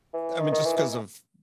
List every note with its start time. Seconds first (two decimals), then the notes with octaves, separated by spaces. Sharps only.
0.14 E3
0.39 D#3
0.52 D#3
0.65 E3
0.77 E3